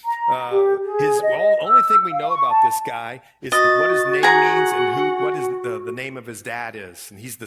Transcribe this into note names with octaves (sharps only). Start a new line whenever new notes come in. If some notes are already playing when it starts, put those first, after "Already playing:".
A#5
G4
G#4
D#5
E6
F5
C#6
A5
F#4 D#5 A6
G#4 F#5 A#5